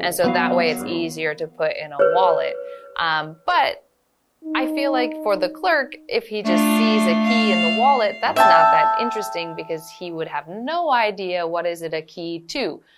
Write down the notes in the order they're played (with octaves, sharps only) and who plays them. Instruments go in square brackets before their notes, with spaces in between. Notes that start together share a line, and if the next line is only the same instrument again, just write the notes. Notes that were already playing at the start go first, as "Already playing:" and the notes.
[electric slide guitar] F#3 B3 F5
[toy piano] B4 C#5
[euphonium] D#4
[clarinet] A3 [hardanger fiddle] D4 F4
[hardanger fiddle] F5
[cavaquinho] E5 G5 A5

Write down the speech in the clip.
and so that way it's true. easier to put in a wallet. Um, but I feel like for the clerk, if he just sees a key in the wallet, that's Mm-hmm. not that interesting because he would have no idea what is it a key to.